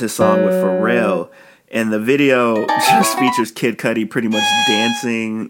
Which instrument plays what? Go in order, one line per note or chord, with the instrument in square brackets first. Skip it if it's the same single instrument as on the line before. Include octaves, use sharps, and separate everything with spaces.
[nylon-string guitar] F#3
[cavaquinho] D#5
D#4 D5 G#5 A5
G4 E5 G#5 A5
E4 C#5
E4 F#4
B5
[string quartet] G#5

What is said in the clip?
his song with Pharrell. And the video just features Kid Cudi pretty much dancing